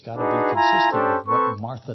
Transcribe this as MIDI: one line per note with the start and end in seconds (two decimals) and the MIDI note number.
0.17 0.54 62
0.17 0.54 63
0.17 0.54 66
0.17 0.54 68
0.17 0.54 71
0.54 0.89 64
0.54 0.89 65
0.54 0.89 80
0.54 0.89 82
0.92 1.17 61
0.92 1.17 62
0.92 1.17 67
0.92 1.17 69
0.92 1.17 72
1.27 1.51 60
1.27 1.51 69
1.27 1.51 71
1.27 1.51 85